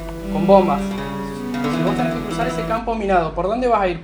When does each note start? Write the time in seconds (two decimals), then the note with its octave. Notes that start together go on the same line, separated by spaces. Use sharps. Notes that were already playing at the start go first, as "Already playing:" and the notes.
Already playing: E3
0.22 G3
0.59 D3
0.78 C#3
0.91 B2
0.98 C#3
1.35 B3
1.54 C#3
1.64 D3
1.73 E3
1.87 F#3
1.98 E3
2.11 D3
2.31 E3
2.41 F#3
2.49 E3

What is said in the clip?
con bombas. Si vos tenés que cruzar ese campo minado, ¿por dónde vas a ir?